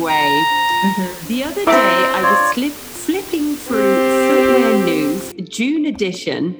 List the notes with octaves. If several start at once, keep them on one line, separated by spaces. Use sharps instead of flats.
A#5
C4 E4 E5 A#5 D6
F4 C#5 D5
C4 G4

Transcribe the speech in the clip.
way. Mm-hmm. The other day, I was flipping through Footwear News, June edition.